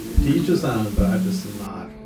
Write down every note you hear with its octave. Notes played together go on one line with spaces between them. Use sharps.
D3
F#3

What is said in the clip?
teach his own, but I just am not.